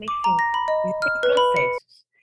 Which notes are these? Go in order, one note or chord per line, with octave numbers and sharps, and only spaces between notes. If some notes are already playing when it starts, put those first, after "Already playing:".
D6
A#5
A#6
B5
D#5
F6
B4
B5
C#7